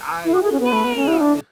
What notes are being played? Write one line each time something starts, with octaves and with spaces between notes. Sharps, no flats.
E4
F#4
G#4
C#4
B3
A3
B3
C#4
E4
D4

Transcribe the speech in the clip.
i oh, uh, it